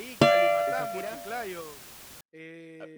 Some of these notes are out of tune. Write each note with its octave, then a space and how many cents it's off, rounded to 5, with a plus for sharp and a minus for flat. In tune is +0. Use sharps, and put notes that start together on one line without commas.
D5 +0 F5 -35